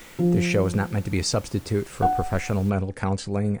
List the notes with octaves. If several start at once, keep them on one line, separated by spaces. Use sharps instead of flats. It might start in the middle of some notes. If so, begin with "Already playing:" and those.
F3
F#5